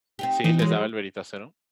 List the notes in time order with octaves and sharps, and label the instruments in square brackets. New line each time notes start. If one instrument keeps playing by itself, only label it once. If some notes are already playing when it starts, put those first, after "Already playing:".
[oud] C4 D#4 G4
[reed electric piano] E3 [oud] D#4
[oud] F#3 G#3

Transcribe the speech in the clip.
Sí, les daba el veritacero.